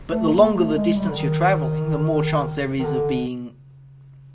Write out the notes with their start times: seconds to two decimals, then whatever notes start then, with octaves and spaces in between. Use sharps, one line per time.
0.11 A3
0.33 A#3
0.53 A3
0.74 G#3
0.96 G3
1.10 D3
1.16 D#3
2.80 D#3
2.84 D3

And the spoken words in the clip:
But the longer the distance you're traveling, the more chance there is of being